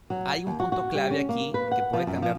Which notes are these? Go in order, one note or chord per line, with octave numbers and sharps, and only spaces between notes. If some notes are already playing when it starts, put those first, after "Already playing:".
F#3
D#2
F#4
F#4
G3
C#4
A#3
B4
F#5
F3
F#2
F3